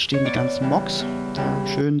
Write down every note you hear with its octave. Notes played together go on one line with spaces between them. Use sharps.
C#5
E2 D5
C#3 E3 G3
E2
C#3 E3 G3